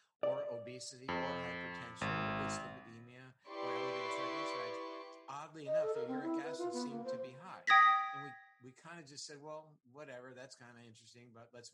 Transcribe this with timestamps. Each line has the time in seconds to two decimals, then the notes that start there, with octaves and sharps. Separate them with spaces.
0.23 D5
1.08 F2
2.01 G#1
3.47 E4 G4 B4 D5 C6 C#6
5.65 D#5
5.82 A4
5.94 A#4
6.07 C4
6.22 E4
6.43 B4
6.58 F4
6.73 B3
6.90 A#3
7.05 C5
7.67 G5 D#6 G#6 A#6 B6